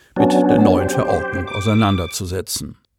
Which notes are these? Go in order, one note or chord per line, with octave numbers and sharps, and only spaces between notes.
F#3 B3 C#4 D4
G4 C5
D6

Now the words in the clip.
mit der neuen Verordnung auseinanderzusetzen.